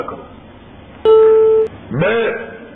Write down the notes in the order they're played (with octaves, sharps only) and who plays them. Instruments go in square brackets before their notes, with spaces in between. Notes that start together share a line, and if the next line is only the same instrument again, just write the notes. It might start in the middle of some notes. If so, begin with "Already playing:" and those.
[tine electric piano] A4